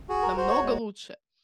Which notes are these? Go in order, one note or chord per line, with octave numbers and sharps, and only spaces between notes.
F#4 G#4
A#4
F#4 C5
C#5
G#3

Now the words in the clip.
намного лучше.